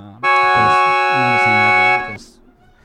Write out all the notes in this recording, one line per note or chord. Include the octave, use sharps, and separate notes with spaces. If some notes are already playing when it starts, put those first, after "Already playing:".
F#4 C#5 F#5 G#5 C#6 E6